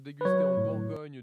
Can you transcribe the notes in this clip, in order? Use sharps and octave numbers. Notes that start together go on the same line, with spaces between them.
B4
F#3 C#5
A2